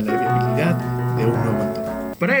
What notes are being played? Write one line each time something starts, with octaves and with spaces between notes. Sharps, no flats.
F#4
B2
A3
B2
B2
B2
F#1
F#2
A3
A3
F#2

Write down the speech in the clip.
la viabilidad de un nuevo entorno? Para